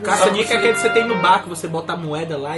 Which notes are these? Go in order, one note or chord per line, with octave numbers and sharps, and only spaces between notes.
C2 C#4 E4 D#5
C2 G3 F5
F#3 C4 A#4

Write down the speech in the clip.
Caça-níquel você- é aquele que você tem no bar, que você bota a moeda lá